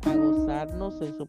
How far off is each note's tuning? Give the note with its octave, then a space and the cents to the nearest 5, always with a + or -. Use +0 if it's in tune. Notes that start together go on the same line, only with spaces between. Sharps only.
D#4 +5